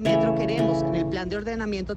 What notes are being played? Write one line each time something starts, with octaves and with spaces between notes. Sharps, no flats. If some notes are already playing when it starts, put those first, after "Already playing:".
C#3 E3 A3 C#5 E5
C#3 E3 A3